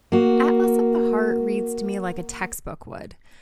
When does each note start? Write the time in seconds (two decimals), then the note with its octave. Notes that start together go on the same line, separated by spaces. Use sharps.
0.12 A#3 F#4